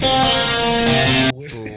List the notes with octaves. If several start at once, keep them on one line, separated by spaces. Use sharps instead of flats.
C4
A#3
C3
C3